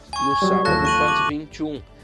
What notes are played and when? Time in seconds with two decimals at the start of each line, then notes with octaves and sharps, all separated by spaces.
0.13 G#5 C#6 G#6
0.42 F#3 G3
0.65 D#2 F4 A4 A5 F#6 A#6
0.85 C#6 D#7 F#7
1.08 D6